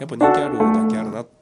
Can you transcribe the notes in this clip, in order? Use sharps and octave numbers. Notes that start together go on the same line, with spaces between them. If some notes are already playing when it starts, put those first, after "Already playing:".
D4 F#4 A4
A3